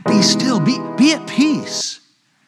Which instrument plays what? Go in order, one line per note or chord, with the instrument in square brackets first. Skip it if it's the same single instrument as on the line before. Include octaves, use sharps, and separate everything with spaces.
[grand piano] C3 E3 G#3 B3 D#4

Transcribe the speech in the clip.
be still, be, be at peace.